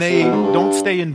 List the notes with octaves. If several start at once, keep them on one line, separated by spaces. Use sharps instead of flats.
C3
B2
G#2
G2